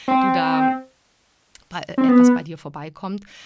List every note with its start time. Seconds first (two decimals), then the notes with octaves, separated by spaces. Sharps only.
0.08 C4
1.98 C4
2.09 B3